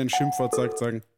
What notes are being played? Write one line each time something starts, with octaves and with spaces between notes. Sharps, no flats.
F#5
A4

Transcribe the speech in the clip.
ein Schimpfwort sagt, sagen